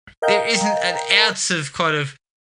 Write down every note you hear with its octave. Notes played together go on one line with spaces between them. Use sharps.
A#4 D#5 F5 G5 A#5 G6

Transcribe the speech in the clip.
there isn't an ounce of kind of